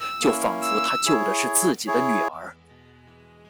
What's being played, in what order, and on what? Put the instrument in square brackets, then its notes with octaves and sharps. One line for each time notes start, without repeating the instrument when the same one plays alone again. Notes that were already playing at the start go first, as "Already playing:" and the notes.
Already playing: [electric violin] E6
[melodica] A#3 C#4 E4
[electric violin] E6
[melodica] E4 G#4 C#5
E4 G#4 C#5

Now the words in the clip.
就仿佛他救的是自己的女儿。